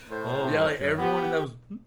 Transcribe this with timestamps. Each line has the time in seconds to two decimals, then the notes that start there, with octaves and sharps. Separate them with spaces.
0.11 A2 C5
0.99 B3 G4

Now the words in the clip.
oh yeah, my like God. everyone in that was.